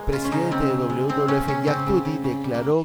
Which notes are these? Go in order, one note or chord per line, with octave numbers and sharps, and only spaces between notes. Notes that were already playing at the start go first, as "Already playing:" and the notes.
Already playing: G#3 A#3
C#3 F4
C#4
C#3 D#4
C#3 C4
C#3
G#3
C#3 C4
C#3 C#4
C#3 C#4
C#3 C4
C#3
C#3
C#3
G3
A#3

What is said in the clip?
presidente de WWF Jack Tunney declaró